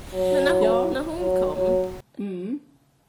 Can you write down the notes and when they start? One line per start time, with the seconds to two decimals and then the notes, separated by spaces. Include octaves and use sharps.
0.13 F#3
1.19 F#3
1.54 F#3